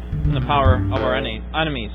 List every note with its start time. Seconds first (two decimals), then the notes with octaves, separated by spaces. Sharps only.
0.12 D3
0.25 D3
0.32 C3
0.41 B2
0.51 A2
0.65 F2
0.70 G2
0.96 A2